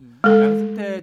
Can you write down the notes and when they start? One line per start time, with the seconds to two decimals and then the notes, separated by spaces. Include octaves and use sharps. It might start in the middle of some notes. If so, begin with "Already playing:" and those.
0.24 G#3 A4